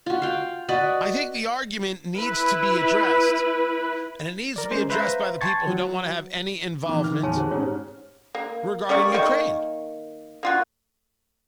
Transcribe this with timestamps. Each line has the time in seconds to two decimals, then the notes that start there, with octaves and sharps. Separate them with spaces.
0.06 F4 F#4
0.22 F5 G5
0.69 F#4 B4 D5 D#5
2.18 E4 B4
4.56 A#4 D5
4.71 G#3 C#4 C5
4.90 B4 C5 E5 F5 A#5
5.41 G5 A5 C6 C#6 G#6 A6
5.67 F#3
6.86 D#3 E3 D6
7.03 D#3 F6
7.23 E2 D#3 C#5 G#5 A5
7.36 F#4 G#4 C5
7.51 G#2 C#4 G4 C#5
8.35 A#3
8.89 G3 A#3 D5 C#6
9.14 D#3 A#3 C#6
10.43 A#3 F4 F#4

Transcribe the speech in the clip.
I think the argument needs to be addressed. And it needs to be addressed by the people who don't want to have any involvement regarding Ukraine.